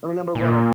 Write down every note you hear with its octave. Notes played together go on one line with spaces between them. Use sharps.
A#2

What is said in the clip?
Eu não lembro agora.